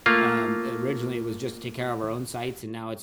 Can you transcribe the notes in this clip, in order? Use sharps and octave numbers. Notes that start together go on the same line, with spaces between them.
A3 A#3 F4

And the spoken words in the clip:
Um, originally, it was just to take care of our own sites, and now it's